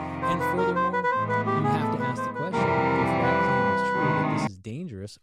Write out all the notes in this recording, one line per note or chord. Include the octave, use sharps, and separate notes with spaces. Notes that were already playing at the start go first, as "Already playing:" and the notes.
Already playing: F2 C3 D#3
C5
B4
A#4
C5
B4
B4
A2 E3 G#3 B3 C5
B4
G4
G#4
A4
B4
C5
B4
F2 C3 E3 G3 A#4
B4
D2 C3 D#3 G#3